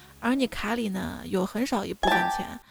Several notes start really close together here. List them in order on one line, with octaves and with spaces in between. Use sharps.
G#5 A5 G4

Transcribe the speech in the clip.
而你卡里呢有很少一部分钱，